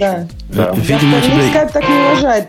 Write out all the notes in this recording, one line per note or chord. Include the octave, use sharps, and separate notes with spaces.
D3 G4
D#3 F3 C5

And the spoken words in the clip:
да. да. Видимо, у тебя... скайп так не уважает.